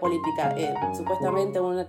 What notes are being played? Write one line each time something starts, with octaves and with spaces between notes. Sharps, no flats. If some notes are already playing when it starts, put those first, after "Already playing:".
F#2 C6
A#5
C#3 G#3 C#4 F5
F#5
A#5
F#2 G#5
A#5
C#3 G#3 C#4
C6
C#6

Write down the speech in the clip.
política, eh, supuestamente una